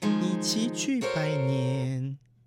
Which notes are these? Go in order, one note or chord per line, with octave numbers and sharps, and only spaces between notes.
D#3 F3 G#3
F#4 A4 A#4 C5 C#5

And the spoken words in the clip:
一起去拜年。